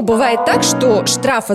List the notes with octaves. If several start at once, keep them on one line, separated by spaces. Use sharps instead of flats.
G#3
A#3
B3
B2 F#3 A#3 C#4 D#4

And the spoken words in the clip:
бывает так, что штрафа